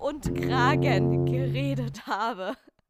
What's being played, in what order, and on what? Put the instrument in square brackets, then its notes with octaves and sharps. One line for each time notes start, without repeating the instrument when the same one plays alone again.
[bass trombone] F2 [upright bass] C#3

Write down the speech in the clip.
und Kragen geredet habe.